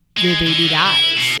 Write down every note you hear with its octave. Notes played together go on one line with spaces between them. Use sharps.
G#3
D3
E4
B2